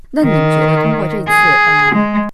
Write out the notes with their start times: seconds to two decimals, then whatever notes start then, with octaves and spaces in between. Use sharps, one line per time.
0.24 D#3
1.28 G#4
1.94 G#3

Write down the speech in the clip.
那你们觉得通过这次呃